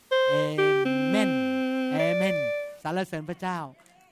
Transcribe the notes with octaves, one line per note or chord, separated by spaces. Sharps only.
C5
G4
C4
D5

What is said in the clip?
เอเมนเอเมนสรรเสริญพระเจ้า